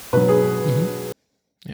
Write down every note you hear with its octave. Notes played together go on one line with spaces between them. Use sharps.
B2 F#3 B4
G#4